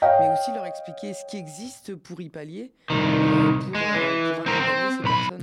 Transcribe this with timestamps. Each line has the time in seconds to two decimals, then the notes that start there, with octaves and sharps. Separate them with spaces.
0.02 C#5 D#5 F5 G5
2.90 C2 D#3
3.75 G#3
3.94 E3
4.46 C4 A#4
4.60 C4
5.04 B1 B5